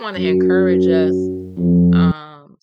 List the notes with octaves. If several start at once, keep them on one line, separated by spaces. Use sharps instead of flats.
F#2
F2